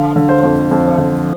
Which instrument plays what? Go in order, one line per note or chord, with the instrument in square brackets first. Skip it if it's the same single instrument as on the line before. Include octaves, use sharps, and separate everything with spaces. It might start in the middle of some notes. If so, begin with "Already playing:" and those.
Already playing: [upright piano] D3 F5
D3
C5
F2
F2
D3